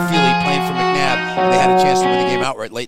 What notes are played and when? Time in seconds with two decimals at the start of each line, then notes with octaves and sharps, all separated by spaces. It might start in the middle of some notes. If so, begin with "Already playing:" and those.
Already playing: F3 F4
0.12 G#4
0.43 F#4
0.75 F#4
1.06 D#4
1.37 F#3 D#4 F#4
1.58 F#3 F#4
2.00 C#4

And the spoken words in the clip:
Feeley playing for McNabb, and they had a chance to win the game outright late